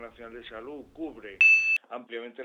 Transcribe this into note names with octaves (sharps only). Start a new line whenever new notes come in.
E7